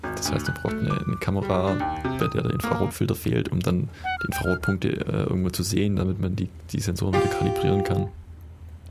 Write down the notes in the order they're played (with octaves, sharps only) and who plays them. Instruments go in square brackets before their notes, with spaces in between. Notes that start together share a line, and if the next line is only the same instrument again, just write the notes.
[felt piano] G#1
D2
F#6
A3
D6
G3
D4
D#2
C3
D#6
A#3
[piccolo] F#5
F6
G5
F6
F6
[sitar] F4 G4